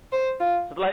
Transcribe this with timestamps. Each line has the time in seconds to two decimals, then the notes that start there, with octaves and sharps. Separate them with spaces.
0.12 C5
0.40 F4